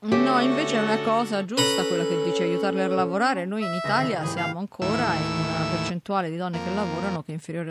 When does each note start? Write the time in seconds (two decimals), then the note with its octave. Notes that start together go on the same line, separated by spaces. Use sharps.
0.12 D3 A3 C#4 F#4 G4 A4
1.57 C#4 A4 B4 A#5 B5
3.61 E5
3.84 C#2 D#5 A#6
3.97 D#1 C#2 E3
4.22 G#2 E3 G4 G#4
4.37 F5
4.82 D#2 A2 E3 E6
6.53 F2 A#3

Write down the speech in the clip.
No, invece è una cosa giusta quella che dice aiutarle a lavorare. Noi in Italia siamo ancora in una percentuale di donne che lavorano che è inferiore